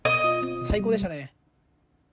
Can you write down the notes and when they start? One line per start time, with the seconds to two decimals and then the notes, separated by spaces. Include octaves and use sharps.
0.05 B2 D#5
0.24 F4
0.42 C4
0.62 B2
0.80 G3